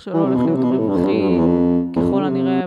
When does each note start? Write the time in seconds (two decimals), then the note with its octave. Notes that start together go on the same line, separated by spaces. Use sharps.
0.13 E3
0.24 C3
0.35 B2
0.46 E3
0.55 C3
0.63 B2
0.70 C3
0.79 A2
0.88 G2
0.96 F2
1.04 G2
1.12 A2
1.20 G2
1.29 F2
1.37 E2
1.46 F2
1.96 E2
2.01 F2
2.12 C3
2.19 D3
2.28 C3